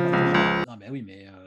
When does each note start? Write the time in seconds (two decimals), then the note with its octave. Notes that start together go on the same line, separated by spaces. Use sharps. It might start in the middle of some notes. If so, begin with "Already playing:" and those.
Already playing: C#3 F3
0.13 C#2
0.34 C#2